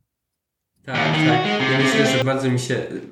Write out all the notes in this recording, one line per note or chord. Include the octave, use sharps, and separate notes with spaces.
D#2
D#3
F#4
G#3
C3
C3
A3
C4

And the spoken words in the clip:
Tak, tak. I myślę, że bardzo mi się,